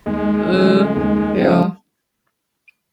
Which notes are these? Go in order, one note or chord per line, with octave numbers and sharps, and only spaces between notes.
D#2 G#3
C#3 F3 A3 C4
D#2
C#3 F3 A3 C4